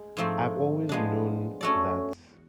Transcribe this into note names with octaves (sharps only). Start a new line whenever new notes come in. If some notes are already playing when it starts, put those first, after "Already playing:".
Already playing: G#3
G#2 F3 A3 C4
F3 G#3 B3 D4
A3 C#4 F#4 A4 D5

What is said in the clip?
I've always known that